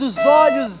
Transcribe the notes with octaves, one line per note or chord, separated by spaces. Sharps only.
E5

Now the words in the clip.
os olhos